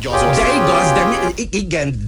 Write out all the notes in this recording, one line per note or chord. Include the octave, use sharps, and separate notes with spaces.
B2 C#4 F4 G4 G#4 G5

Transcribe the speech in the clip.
Az de igaz, de mi, igen.